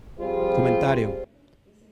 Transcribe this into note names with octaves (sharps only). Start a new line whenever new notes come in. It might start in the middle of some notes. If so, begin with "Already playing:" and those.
F3 G3 C4 F4 G#4 C5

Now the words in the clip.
comentario.